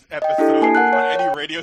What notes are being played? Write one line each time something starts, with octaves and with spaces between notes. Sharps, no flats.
D#5 G5
D4 E4 G4 A4
A#3 G#5 A5 C7
A#4 F#5 A5 F#6
C#5
C#5 G5